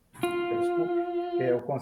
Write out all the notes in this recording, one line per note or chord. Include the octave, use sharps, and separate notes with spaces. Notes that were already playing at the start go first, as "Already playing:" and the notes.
F4